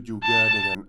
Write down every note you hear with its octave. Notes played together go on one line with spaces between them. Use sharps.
A5